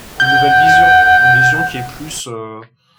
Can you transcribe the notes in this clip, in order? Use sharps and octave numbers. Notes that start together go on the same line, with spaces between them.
F#5 G6